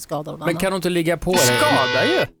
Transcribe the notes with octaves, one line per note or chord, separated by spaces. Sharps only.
B4 A5